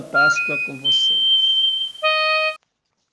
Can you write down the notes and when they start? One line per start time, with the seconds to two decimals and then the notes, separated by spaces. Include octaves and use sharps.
0.15 F6
0.36 D#7
0.85 G7
2.02 D#5